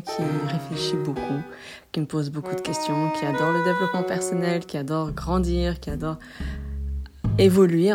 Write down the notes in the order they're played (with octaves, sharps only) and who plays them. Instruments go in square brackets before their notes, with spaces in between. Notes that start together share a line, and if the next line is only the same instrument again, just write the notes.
[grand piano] A4 D#5 G5
C3 D#3 F3
C#3
D#3 F#3
B3 G4 G#5
[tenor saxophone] F#3
D#4
B4
F#3
[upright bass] C2
B3
C#2
G#2